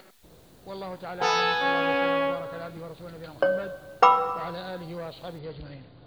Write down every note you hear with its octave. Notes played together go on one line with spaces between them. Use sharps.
B3 A4 G#5
C#4
C#5
B4 G5 B5 D6 E6